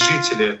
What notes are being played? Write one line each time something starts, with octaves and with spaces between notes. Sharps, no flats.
F4